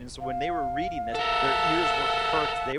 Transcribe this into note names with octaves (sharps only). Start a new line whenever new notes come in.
F5
A4 A#4 E5 F#5 A5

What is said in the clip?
And so when they were reading this, their ears were perked. They